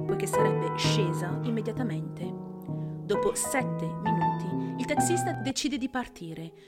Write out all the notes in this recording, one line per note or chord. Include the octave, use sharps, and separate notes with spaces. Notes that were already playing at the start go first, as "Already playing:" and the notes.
Already playing: D#3 F#4
G4
B4
D#3 A4
D#3
D#3
D#3
F#3
D#3
A3 B4
D#5
E3
E3 A5
A5
C3
B2 G5